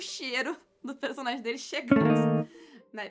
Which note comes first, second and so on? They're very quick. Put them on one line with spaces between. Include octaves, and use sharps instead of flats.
C#4 A3 D#3 A#3 D#4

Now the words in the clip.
cheiro do personagem dele chegando. Né?